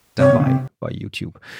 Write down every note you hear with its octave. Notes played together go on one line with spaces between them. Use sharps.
C3 C#5
B2
C#3
C3